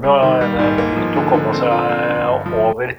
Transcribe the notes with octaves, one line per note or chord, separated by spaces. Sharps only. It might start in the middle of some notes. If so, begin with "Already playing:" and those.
G3
D#3
G3
G#2
A#3
F3
D3
D3
C4
F4
C4
D3
G2
F3